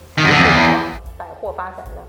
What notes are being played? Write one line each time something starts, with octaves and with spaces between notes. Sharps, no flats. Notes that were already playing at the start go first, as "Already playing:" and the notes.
D#3
F#2
D3
F2
E2